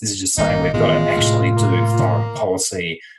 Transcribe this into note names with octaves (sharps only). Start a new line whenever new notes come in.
G#1 A#2 G3 A#3 D#4
A1 D#3 G#3 B3 F4
A2 C3 A3
A#3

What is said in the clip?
This is just saying we've got to actually do foreign policy